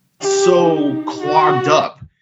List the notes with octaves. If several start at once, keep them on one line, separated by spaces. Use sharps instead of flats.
G4
D#4
F#4